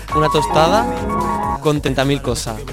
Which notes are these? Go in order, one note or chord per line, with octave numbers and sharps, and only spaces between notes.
C#6
B5
A#5
F3 G#5
F#2
B3
G#3
C#6
F3 B5
A#5
G#5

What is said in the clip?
una tostada con 30.000 cosas.